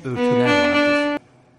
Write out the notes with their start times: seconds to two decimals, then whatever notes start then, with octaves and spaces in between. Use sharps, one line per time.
0.16 B3
0.45 D4
0.74 D4